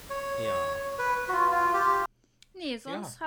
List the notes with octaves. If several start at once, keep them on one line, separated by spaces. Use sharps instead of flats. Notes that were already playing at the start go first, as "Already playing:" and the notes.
C#5
B4
F#4
F4
F4
G4